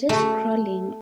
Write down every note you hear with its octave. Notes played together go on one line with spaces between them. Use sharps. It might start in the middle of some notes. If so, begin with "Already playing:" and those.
A3